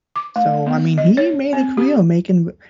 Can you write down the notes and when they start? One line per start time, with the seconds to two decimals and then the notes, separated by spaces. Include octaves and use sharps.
0.16 D6
0.36 A3
0.66 B3
0.98 D#5
1.17 C#5
1.53 C4
1.77 G4